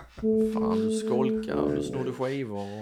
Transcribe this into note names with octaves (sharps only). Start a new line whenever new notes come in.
A3
A3
A3
D2
B1